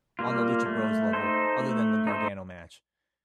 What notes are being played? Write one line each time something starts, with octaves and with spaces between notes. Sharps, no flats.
G3 A#3 F4
A3
D#4 A4 C5
A3
D#4 A4 C5